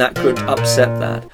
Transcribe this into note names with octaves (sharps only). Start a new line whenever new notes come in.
F3
G#2
A#2